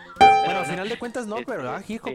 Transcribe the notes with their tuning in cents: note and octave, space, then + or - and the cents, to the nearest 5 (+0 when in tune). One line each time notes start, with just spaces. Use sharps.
A4 -40 G5 +0